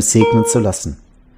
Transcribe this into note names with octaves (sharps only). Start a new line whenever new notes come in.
A#4